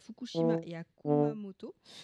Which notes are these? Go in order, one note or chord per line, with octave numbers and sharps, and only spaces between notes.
E3
D3